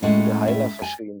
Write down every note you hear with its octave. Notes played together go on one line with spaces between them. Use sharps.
A2 G#3 C#4 F#5
E5
G#5